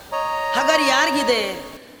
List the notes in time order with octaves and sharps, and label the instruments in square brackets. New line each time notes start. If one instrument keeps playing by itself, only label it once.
[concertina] C#5 D#5 A#5